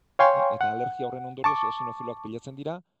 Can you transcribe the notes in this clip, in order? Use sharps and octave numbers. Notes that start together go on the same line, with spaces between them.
C#5 F5 G5 G#5 C6 C#6
F#5
A5 C#6 D6